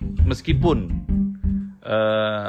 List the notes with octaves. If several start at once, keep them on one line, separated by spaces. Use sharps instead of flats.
G2
F2
C3
G3
F3
F3
G3
G3